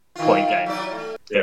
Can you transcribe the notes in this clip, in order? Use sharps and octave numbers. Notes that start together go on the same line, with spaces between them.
D#3 F4
F#3 E4 D5
A3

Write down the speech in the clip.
point game. Yeah.